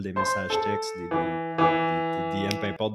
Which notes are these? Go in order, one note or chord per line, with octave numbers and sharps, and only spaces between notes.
C5 C6
A4
E3
E3